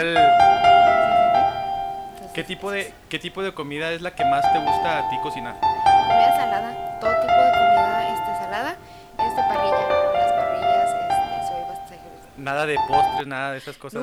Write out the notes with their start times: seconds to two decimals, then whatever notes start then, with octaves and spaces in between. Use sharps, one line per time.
0.16 F5
0.40 G5
0.64 F5
0.87 E5
1.11 F5
1.34 G5
4.19 F5
4.44 G5
4.67 A5
5.63 A5
5.86 G5
6.10 F5
7.05 E5
7.28 F5
7.53 F5
7.77 A5
9.19 A5
9.38 G5
9.55 D5
9.72 C5
9.90 D5
10.14 F5
10.38 E5
10.62 F5
11.10 G5
12.76 A5
12.93 G5